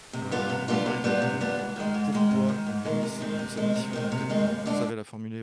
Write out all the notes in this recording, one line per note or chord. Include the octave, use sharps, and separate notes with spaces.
C3
G3 B3 D4 F4
C3
G3 B3 D4 F4
C3
G3 B3 D4 F4
C3
G3 B3 D4 F4
G#2
D#3 G#3
G#2
D#3 G#3
G#2
D#3 G#3
G#2
D#3 G#3
C3
D#3 G#3 C4
C3
D#3 G#3 C4
C3
D#3 G#3 C4
C3
D#3 G#3 C4
D#2
D3 G#3 D4